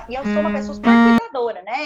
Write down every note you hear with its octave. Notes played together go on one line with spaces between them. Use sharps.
G#3
A#3